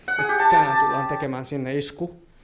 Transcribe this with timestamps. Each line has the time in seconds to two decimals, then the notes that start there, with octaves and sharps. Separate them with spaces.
0.08 F#5
0.18 G#4
0.29 G4
0.39 A5
0.50 A5